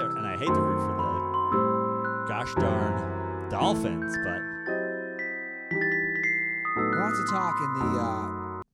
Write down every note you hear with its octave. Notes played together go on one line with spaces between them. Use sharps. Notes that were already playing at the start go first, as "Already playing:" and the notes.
Already playing: C3 E3 G3 E6
F#2 D#3 A3 C4 C6
B5
C6
A2 G3 C4 E6
F#6
F#2 E3 G3 C4 E4
E3 A3 E4 A4
G6
A6
F#3 C4 E4 G4 D#5 A6
B6
E3 G3 D#4 G4 B6
A6
B6
B6
C7
D#6
A2 F#3 B3 D#4 A4 E6
F#6
D#6
C6
B5
C6
F#2 F#3 A3 D#4 E6